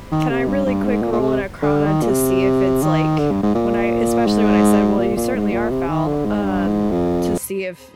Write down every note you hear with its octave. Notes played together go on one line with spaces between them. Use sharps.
D#3
C3
G2
G2
G#2
A#2
A#2
C3
D3
D#3
A#2
C3
D#3
D3
G2
G#2
A#2
G#2
A#2
A#2
G#2
A#2
C3
D#3
D3
G#2
G2
G#2
F2